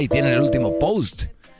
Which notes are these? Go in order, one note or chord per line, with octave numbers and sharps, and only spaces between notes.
E4 B4 D5 E5